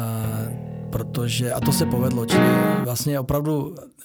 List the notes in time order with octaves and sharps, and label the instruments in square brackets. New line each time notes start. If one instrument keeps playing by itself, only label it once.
[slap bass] D#1
[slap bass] F#1 G2 [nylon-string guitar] F#3 A#3
[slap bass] G#2 [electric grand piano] D#3 F#3 G#3 [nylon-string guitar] D#4 F#4 G#4